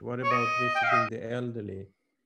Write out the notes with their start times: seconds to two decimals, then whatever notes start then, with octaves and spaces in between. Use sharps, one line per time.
0.23 C#5
0.31 D#5
0.75 G5
0.84 F5
0.91 D#5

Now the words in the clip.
What about visiting the elderly?